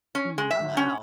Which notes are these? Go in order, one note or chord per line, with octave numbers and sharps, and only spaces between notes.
C#4
G#3
E5
C#4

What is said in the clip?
Mm. Um, Wow.